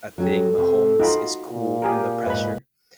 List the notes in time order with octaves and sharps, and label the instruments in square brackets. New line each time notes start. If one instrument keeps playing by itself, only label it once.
[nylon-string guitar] F#3 C#4 G4 [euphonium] A4
[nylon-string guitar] C3
[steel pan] D#4 F4 B5 [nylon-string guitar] F#4
[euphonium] A#2
[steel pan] G4 G#4 A#4
[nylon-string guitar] G#2 [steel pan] B4 B5